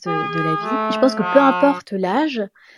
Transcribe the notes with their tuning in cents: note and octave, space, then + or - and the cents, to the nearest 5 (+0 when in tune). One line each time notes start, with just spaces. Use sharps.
G#4 -30
A3 -20
F3 +45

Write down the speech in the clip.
de, de, la vie. Je pense que peu importe l'âge,